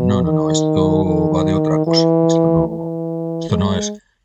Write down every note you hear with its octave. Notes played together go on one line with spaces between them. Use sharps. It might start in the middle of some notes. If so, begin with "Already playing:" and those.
Already playing: B2
D#3
D#3
E3
E3
G#3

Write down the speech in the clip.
No, no, no, esto va de otra cosa. Esto no, esto no es